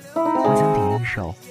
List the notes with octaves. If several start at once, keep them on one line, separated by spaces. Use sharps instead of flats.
E4
D#4
C4
G#3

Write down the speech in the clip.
我想点一首